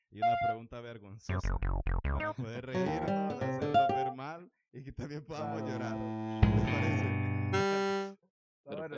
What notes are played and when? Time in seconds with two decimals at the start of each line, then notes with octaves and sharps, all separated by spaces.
0.22 F5
1.29 F#2
1.44 F#1
1.62 F#1
1.86 F1
2.04 C#2
2.20 D#4
2.74 F#3
2.86 D#2
3.08 G3
3.30 B3
3.41 C3
3.62 D3
3.74 F5
3.89 G4
5.36 A2
6.42 A#1 G#2 G#3
6.64 G2 B2
7.53 G3